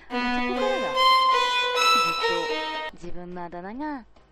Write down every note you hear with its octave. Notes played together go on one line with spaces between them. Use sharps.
B3
C5
C6
B4
E6
A#4
D#4